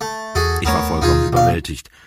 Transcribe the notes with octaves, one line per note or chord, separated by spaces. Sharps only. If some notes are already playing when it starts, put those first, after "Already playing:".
A3
E2 F#4 G#4 A4
D#2 A3 B3 A#4 C#5
D#2 B2 D#4 F4 G#4
A#1 B2 F5